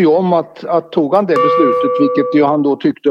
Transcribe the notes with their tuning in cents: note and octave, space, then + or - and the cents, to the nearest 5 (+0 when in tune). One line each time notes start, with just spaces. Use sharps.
B4 +10 D6 -30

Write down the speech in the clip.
ju om att, att tog han det beslutet, vilket ju han då tyckte